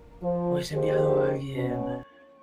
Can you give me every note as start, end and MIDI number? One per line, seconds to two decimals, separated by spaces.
0.22 0.59 53
0.73 1.35 39
0.73 1.35 51
0.73 1.35 53
0.73 1.35 67
0.73 1.35 68
0.73 1.35 72
1.54 1.97 47
1.54 1.97 61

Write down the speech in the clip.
He enviado a alguien